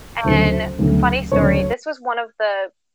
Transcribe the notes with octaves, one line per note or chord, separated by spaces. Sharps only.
D2 C#3 F#3 A3 C5
D2 C#3 F#3 A3
D2 C#3 F#3 A3 C#5